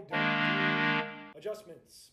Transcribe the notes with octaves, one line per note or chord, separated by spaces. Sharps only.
D#3 G#3 A#3 D4